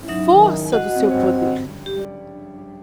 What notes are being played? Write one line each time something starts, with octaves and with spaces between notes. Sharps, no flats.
F#3 D#4 E5
D#3
F#4 D#5 F#5
C4
G4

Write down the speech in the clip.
força do seu poder.